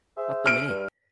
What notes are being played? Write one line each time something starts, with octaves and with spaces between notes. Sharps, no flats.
G#4 C5 E5
F6 D7
G2